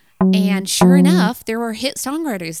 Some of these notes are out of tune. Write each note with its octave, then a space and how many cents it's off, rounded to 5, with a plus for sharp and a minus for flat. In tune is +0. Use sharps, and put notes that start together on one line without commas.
F#3 +30
F#3 -40